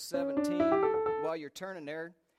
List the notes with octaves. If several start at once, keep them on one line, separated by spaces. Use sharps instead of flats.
C#4
D4
E4
G4
A4
A4
A4